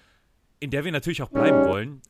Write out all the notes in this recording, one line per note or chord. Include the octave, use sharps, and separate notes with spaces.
C#3 G3 C#4 D#4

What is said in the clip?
in der wir natürlich auch bleiben wollen.